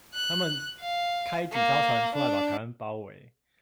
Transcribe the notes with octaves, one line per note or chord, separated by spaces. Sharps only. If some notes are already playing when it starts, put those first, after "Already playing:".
F#6
F5
A#3
D4